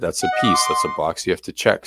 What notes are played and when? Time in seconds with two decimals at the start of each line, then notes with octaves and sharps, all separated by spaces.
0.22 F#5
0.33 D#5
0.43 D6
0.54 C6